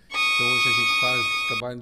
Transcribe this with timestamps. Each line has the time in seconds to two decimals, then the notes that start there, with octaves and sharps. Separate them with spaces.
0.13 C#6 D#6